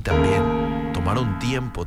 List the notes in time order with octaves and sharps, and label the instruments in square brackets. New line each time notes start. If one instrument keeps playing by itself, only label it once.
[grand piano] D#2 C#3 A3 A#4